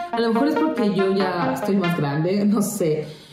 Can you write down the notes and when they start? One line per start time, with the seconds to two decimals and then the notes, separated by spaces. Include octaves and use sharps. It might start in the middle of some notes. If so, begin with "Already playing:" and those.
Already playing: F4
0.13 A#3
0.35 A#3
0.56 A#4
0.77 G#3
0.99 F4
1.20 D3
1.41 C4
1.62 G#3
1.84 F4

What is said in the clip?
a lo mejor es porque yo ya estoy más grande, no sé,